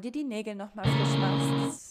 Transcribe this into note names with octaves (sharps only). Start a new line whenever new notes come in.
C#3 E3 A3 A#3 C#4 D#4